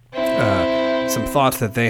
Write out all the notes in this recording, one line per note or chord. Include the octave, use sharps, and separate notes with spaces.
C4 E4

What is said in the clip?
uh, some thoughts that they